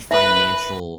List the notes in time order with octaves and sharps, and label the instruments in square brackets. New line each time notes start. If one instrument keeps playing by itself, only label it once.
[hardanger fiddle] B4 [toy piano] E5